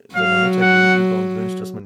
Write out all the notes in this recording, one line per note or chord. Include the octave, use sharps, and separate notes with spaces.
F#3 F5
F#5